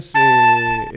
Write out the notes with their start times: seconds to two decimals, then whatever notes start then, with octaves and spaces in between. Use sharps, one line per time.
0.15 A5